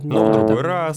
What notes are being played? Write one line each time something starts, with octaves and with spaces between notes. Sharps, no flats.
A2